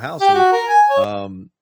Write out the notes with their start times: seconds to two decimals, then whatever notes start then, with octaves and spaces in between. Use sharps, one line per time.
0.21 G4
0.34 F#4
0.52 A#4
0.68 G#5
0.90 C#5